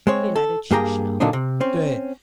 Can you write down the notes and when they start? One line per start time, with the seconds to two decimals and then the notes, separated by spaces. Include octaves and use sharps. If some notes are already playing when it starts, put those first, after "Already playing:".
0.07 G#3 C4 C#5
0.36 A4
0.71 G2 A#3 G4 G#4 G5 A#5
1.20 A#2 D3 F#3 A#3 D4 D#4
1.33 C3
1.60 C4 C#4